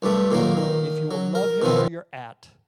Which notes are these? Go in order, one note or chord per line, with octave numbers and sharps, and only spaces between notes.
C2 G2 G3 A3
A#2 D#3 F#3 A#3
D#3
F#3
A#4
B2 D#3 F3 B3 C4